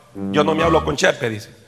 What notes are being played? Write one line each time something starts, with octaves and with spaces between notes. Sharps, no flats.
G2 G3
D#2 D#3 D5 D#5 C#6